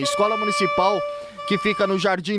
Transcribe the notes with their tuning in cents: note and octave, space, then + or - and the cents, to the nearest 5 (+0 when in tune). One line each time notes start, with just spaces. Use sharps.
D5 -10
D5 -10